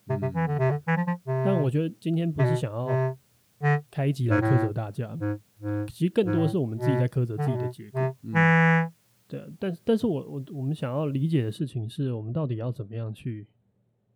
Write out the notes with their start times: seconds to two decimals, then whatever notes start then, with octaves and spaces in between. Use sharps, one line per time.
0.09 C3
0.22 C3
0.35 E3
0.47 D3
0.59 C3
0.71 D3
0.87 E3
0.97 F3
1.07 F3
1.27 C3
2.38 C3
2.45 B2
2.84 C3
3.63 D3
4.30 G#2
4.41 A2
5.20 G#2
5.59 G#2
6.26 G#2
6.38 A2
6.77 B2
7.38 D3
7.47 C3
7.55 B2
7.95 C3
8.35 E3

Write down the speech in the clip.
嗯，但我觉得今天不是想要开一集来苛责大家。其实更多是我们自己在苛责自己的结果，嗯，对。但但是我我我们想要理解的事情是我们到底要怎么样去